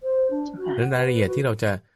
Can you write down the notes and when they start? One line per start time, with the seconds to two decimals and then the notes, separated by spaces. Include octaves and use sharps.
0.03 C5
0.31 D4
0.58 F#4
0.82 F#5
0.95 B4
1.27 F#4